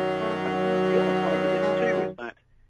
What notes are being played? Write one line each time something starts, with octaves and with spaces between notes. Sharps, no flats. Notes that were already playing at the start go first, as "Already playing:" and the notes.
Already playing: F#2 D#3 F#3
A3
A#3
B3
B3
G#3
G#3